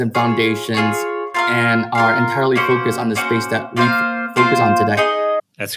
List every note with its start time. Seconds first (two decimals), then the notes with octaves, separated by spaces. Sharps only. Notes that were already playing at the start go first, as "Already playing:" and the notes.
0.15 F4 G#4 C#5
0.74 F4 G#4 C#5
1.35 F4 A#4 F5
1.95 F4 A#4 F5
2.56 A#3 C#4 F#4 C5
3.16 A#3 C#4 F#4 C5
3.76 A#3 F4 C5 F5
4.36 A#3 F4 C5 F5
4.97 D#4 G#4 D#5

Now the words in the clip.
and foundations, and are entirely focused on the space that we focus on today. That's